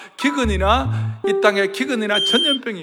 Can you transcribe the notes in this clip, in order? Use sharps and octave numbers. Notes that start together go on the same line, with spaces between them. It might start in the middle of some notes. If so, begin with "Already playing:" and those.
B5 E6
D2
A2
G4
G7